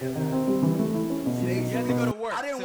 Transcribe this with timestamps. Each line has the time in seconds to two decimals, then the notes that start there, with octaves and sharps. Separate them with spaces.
0.01 C3
0.15 D#3
0.32 C4
0.47 G3
0.63 E3
0.79 A3
0.94 E4
1.10 C#4
1.26 B2
1.42 F#3
1.57 D#4
1.73 B3
1.89 B2